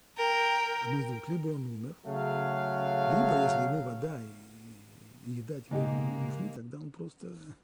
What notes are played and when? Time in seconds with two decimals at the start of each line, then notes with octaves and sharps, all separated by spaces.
0.17 A#4 G5
2.07 C#3 F#3 A3 G#4 F5
5.71 G#2 C#3 A#3 D#4 G4